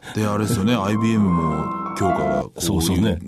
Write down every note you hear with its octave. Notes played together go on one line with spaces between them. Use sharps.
F2 C3 E3 A#3 E6
C#6
C6
F2 E3 G3 C#6
C6
C6
E6
C6
C#6
F5
G2 F3 A#3 E5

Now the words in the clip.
で、あれですよね、 IBM も強化がこうそうそうね。